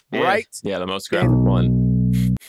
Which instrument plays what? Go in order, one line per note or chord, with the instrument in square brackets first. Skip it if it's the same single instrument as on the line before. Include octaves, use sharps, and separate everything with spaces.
[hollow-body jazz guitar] B1